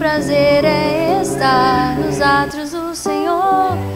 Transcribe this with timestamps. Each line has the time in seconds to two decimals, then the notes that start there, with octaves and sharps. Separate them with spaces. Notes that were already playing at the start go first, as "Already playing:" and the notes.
Already playing: D2
0.17 C#3 F#3 C#4 E4
0.39 D2
0.61 C#3 F#3 C#4 E4
0.85 C#3
1.06 G3 C#4 E4
1.28 C#3
1.51 G3 C#4 E4
1.73 D2
1.96 C#3 G3
2.18 D2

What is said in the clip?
Prazer é estar nos atos do Senhor.